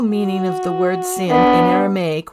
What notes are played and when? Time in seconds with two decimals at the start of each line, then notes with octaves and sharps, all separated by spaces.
0.13 F#4
1.30 B3 D4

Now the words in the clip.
meaning of the word sin in Aramaic